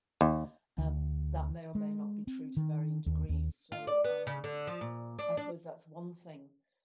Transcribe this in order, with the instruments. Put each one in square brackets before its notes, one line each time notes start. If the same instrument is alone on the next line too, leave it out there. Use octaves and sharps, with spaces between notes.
[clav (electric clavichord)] D#2
[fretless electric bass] D2
G#3
C4
D#3
D#2
D#2
[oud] F4
D5
B3
C#3
D3
F3
A#2
D4
D4